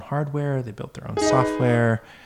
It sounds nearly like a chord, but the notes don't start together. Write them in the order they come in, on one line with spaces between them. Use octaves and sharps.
G#4 D#4 D#5 B4